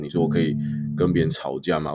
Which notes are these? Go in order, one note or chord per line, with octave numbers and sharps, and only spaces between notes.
D3 F3 A3
D2 D3 F3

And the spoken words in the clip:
你说我可以跟别人吵架吗？